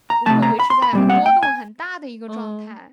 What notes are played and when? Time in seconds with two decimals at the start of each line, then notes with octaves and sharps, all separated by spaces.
0.10 A#5
0.26 C3 E3 A3 A5
0.42 A#5
0.59 B5
0.70 C6
0.82 B5
0.93 A#2 G3 C4
1.09 F#5
1.26 G5
1.43 G#5